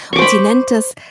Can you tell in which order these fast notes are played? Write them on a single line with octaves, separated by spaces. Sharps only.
C#6 D6 C5 B5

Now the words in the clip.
und sie nennt das